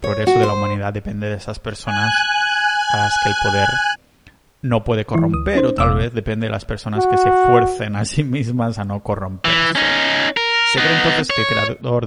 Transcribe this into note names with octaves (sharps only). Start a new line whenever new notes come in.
C#5
F#4
C5
G#5 F#6
E3 E4
D2 D#6
C#4 D#4 C5
E1 F5 D6 E6
F#4
E3
C#4 D#4
A#4
B3 D#4
C#5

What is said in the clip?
progreso de la humanidad depende de esas personas a las que el poder no puede corromper o tal vez depende de las personas que se fuercen a sí mismas a no corromperse. Se cree entonces que el creador